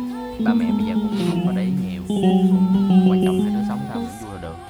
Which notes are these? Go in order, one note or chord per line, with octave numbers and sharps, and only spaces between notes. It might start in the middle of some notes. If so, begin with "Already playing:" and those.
Already playing: B3
A3
A#3
G#3
A3
G#3
G3
F3
E3
F3
F#3
G#3
G3
F#3
G3
G3
F#3
F#3
F#3
G#3
A#3